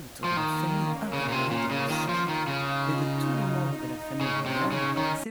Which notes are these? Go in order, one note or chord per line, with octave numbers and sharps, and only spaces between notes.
F3
D#3 A#3
C#4
C#3 F4
A#2
C3
A#2
C#3
D#3
F3
D#3
C#3
D#4
C#3 C#4
C3
C#3
D#3